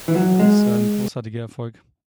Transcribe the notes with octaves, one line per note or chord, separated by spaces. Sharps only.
E3
F#3
G#3